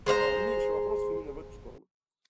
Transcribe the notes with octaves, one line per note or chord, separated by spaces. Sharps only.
G#3 C5 D5 A#5